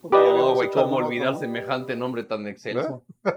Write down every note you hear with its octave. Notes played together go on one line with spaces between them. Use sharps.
G4 B4 D5 D#5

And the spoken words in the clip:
No, güey, cómo olvidar semejante nombre tan excelso.